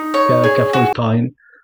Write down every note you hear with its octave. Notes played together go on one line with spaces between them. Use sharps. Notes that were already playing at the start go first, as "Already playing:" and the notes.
Already playing: D#4
C#5
G#4
F#4